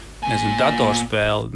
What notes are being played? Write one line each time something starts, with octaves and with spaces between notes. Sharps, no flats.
A#2 G#5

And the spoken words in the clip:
nezinu, datorspēli.